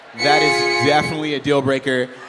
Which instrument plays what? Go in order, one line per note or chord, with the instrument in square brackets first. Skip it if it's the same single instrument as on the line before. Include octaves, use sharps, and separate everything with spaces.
[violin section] F4 G#4 B6 C#7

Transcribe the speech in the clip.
That is definitely a deal breaker.